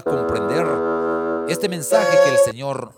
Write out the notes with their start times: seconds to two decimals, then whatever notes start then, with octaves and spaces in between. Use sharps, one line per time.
0.06 E2
1.91 F3 C#5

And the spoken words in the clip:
comprender este mensaje que el Señor